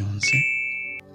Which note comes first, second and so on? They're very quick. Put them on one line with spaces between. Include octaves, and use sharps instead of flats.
C#7 E7 D7